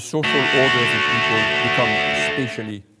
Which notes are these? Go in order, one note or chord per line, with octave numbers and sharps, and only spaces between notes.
A3 F#4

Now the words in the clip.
social order of the people become spatially